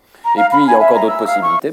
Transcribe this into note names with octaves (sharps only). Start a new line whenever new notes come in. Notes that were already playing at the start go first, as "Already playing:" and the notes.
A#5
F5
B5
G#5
E5
A#5
E6
F5
C#6